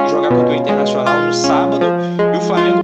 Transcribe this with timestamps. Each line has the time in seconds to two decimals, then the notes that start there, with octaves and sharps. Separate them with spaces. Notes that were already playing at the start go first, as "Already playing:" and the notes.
Already playing: G#3 C#4 F4
0.31 B2
0.69 G#3
1.06 F4
1.44 C#4
1.81 F3
2.19 G#3
2.57 F4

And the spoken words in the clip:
jogar contra o Internacional no sábado. E o Flamengo,